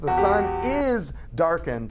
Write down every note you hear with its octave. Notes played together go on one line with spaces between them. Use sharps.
E2 F#4
G4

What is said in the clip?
The sun is darkened.